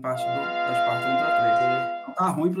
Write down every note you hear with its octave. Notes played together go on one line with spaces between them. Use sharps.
G#3 B3 F4 D#5 F5